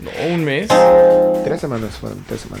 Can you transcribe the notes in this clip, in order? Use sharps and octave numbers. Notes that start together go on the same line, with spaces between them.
F3 G#3 C4 D#4